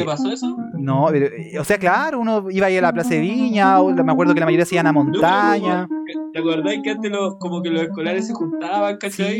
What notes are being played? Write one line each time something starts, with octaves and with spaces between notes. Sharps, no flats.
C4
B3
A#3
E3
D#3
F3
E3
E3
F3
G3
B3
A#3
B3
A#3
A3
A3
G3
C4
D4
C4
C4
C4
D4
F4
F#4
D4
D4
D#4
D#4
E4
D#4
D#4
D#4
E4
D#4
D4
C#4
C#4
A3
G#3
G3
F#3
F3
F#3
F#3
G3
G#3
A3
A#3
E4
D#4
D#4